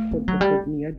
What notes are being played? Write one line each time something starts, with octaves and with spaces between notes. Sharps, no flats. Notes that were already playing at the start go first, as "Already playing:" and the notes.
Already playing: A3
B3
F#3
G3